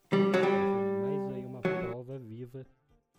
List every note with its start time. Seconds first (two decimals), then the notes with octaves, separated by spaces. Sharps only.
0.13 G3
0.34 F#3
0.43 G3
1.65 F#3